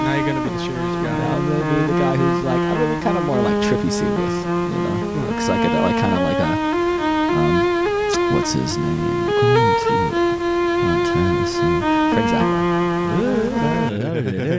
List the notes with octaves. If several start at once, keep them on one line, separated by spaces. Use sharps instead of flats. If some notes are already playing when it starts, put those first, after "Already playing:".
Already playing: D#4
F3
F3
D#3
F3
D#3
F3
F3
F3
D#3
F3
G#3
G#3
F3
F3
F3
G#3
A#3
C#4
D#4
F4
D#4
F4
G#4
F4
D#4
F4
F4
G#4
A#4
A#4
F4
F4
F4
D#4
A#3
F3
G#3
A#3